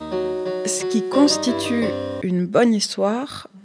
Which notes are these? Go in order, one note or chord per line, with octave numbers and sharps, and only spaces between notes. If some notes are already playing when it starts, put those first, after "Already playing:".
Already playing: D#2 D#4
F#3
F#3
F#3
G2 C4
D#4
G2 E4
D#4
G2 C4